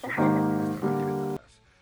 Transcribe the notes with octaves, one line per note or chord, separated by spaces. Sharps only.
G#2 D#3 A#3 D#4 G4
D3 G3 A#3